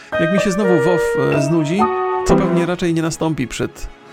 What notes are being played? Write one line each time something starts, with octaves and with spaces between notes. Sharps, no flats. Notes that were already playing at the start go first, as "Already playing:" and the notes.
D#5 G6
D5
A#4
D#4 E4 E7
F#4 F#5 A5 D#6
E3 G3 C4